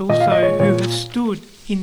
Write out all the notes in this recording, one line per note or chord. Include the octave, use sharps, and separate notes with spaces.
A#2 D#5
F5
A#2
D#5
G#3 C#5
A#2 C#5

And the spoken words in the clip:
also who have stood in